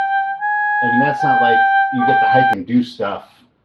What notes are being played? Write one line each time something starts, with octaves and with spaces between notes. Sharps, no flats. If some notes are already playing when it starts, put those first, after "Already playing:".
Already playing: G5
G#5
G5
G5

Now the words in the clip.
I mean, that's not like you get to hike and do stuff